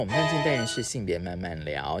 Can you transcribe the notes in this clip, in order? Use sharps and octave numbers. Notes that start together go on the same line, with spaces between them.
E4 G#4 D#5 A5
F#6